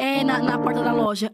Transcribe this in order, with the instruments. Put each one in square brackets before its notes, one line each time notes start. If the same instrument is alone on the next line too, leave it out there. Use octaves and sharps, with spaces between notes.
[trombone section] D#3 A#3 D4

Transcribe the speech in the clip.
É, na, na porta da loja.